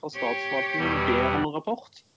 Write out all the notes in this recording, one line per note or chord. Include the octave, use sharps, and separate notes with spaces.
G4 C#5
E2 B2 G3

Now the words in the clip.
fra statsforvaltningen ber om en rapport.